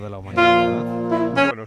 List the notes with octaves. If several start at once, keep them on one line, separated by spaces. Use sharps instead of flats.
A#2 F3
F4
E4
C#4